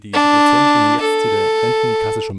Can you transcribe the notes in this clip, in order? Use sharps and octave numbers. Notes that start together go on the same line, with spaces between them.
D4
A4